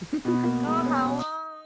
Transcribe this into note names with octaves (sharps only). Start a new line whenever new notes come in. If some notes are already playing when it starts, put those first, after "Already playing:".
B2 B3
A#3
G#3 B3
B3
C#4
B2 C#4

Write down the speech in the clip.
刚好哦。